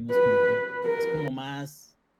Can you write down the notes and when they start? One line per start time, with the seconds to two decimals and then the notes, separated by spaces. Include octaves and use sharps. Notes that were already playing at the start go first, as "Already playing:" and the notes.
0.11 B4
0.85 A#4